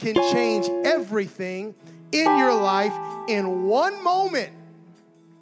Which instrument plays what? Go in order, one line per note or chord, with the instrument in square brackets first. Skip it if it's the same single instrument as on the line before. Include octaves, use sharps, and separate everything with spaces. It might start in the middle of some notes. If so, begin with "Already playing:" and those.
[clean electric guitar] F4 C#5 G#5
[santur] G4 G#5 A5 B5